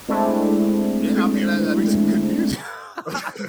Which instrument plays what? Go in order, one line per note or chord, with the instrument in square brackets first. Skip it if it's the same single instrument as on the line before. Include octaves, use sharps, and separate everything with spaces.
[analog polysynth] G#3 A3 C4 D4 E4